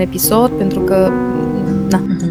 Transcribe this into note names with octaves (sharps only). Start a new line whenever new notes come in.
D#3
D#3
F#3
B3
D#3
D#3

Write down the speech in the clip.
episod, pentru că na, uh-huh.